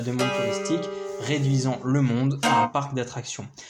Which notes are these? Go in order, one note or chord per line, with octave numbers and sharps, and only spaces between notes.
G3 G#4
A#3 D#4 C5 F#5